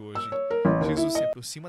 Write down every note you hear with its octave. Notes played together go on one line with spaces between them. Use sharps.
E6
C#5
A#4
A1
D#2
E4
D#5